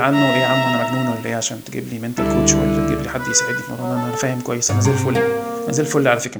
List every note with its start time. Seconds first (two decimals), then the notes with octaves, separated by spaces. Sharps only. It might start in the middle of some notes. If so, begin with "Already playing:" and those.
0.12 E5 A#5
2.18 C#2 D3 G3 E4 A4 D5
3.19 B4
3.77 F#3
3.95 A4
4.69 G#2
4.85 C3
5.15 A#3